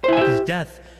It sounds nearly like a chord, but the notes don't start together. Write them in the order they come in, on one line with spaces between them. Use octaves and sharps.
C5 E4 G#5 E5 G4